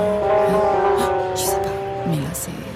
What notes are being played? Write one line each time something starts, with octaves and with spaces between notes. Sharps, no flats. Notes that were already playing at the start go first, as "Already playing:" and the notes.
Already playing: G#3 A#3
G3
G#3
G3
G#3
G3
F#3
G3
F#3
G3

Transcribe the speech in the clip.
elle. ouais. Je sais pas. Mais là, c'est